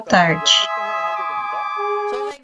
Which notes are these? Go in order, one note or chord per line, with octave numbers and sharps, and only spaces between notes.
E5 G#5 C6 D#6
D6
G#4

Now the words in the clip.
tarde. So like